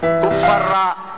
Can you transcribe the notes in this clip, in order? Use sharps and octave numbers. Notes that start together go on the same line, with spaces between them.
E3 E5
C2
F5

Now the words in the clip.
কুফাররা